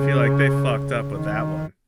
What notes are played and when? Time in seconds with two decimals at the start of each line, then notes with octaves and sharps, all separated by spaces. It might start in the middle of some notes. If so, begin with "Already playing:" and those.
Already playing: C#3
1.14 D#3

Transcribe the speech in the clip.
feel like they fucked up with that one.